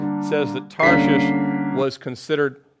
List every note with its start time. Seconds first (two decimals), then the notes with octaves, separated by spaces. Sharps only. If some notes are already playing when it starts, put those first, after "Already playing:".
Already playing: D3 G3 A#3 D4
0.79 C7
0.83 D3 G3 A#3 C#4 B6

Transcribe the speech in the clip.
says that Tarshish was considered